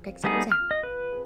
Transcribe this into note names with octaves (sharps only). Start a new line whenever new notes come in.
G3 A3 B3 D#4 G#4
F6
D#5
B4